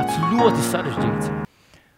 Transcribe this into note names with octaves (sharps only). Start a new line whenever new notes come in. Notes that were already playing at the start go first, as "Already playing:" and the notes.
Already playing: A#2 G#3 C#4 F#5
G#5
C#6
A#1 A#2 A#3 C#4 A#5
D#2 C#3 G#3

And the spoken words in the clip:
ļoti sarežģīts.